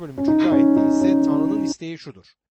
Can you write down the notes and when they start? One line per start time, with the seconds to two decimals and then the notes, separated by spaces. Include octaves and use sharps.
0.18 C#4
0.28 D#4
0.45 D#4
0.52 C#4
0.76 D#4
1.01 C#4